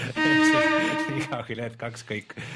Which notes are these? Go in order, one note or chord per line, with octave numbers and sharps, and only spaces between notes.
D#4